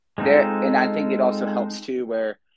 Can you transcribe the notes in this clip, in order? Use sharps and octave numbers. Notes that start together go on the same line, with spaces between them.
G#3 C4 D#4 F4 A4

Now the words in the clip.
there, and I think it also helps too, where